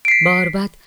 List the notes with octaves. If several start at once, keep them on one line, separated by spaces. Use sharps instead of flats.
B6 C7 D7